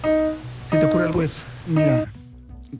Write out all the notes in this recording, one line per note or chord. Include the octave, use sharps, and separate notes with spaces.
D#4
D#4
D#4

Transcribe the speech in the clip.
¿Si te ocurre algo? Pues mira,